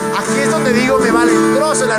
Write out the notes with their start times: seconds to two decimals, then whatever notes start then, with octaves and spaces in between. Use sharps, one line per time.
0.66 A3
0.77 G4
0.88 A4
0.99 G3
1.11 E4